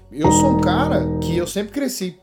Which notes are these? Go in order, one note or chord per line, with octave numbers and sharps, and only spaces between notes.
E1 D#4 A#5